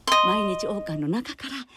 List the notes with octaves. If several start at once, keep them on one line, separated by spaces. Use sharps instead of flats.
D#5 C6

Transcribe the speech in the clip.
毎日王冠の中から